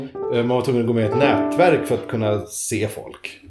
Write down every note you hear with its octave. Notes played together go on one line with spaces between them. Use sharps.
G4
A4
G4
A4
D4
E4
F4